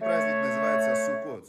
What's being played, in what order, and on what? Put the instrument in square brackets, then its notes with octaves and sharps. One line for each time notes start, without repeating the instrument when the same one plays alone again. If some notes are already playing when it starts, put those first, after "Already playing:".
[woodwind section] A3 C#5